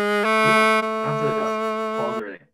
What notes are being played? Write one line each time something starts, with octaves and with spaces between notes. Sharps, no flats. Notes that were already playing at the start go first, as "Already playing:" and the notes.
Already playing: G#3
A3
A3